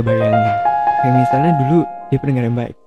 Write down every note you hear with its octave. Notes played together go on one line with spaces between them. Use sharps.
C5
D#5
F5
G#5
G#5
F5
F5
G#5
F5